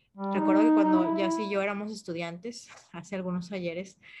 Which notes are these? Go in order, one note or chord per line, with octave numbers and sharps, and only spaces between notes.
G3
D#4
D#4
E4
E4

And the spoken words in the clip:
Recuerdo que cuando ya y yo éramos estudiantes, hace algunos ayeres,